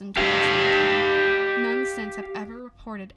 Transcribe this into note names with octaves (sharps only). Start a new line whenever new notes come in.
G4 F5